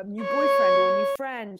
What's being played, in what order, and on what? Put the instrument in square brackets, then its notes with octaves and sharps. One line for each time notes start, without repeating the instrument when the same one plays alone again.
[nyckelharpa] C#5